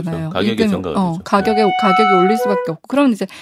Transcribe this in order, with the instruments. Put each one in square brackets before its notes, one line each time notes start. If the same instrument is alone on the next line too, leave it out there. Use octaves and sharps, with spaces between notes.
[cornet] F#5
[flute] E6
B4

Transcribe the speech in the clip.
없잖아요. 가격에 임금, 전가가 어, 되죠. 네. 가격에 가격이 올릴 수밖에 없고 그러면 이제